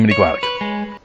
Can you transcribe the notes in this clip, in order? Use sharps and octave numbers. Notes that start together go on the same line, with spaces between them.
C#5
B4
G#3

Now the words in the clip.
me niet kwalijk.